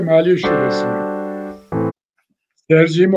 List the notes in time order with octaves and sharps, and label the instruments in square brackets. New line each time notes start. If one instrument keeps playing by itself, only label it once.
[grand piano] G3 D4 F#4 A4 C5
A2 E3 A3 C4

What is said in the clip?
Mali Şubesi'ne tercihimi